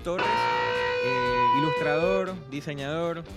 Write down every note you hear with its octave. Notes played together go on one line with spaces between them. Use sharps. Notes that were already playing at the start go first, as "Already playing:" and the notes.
B4 A#5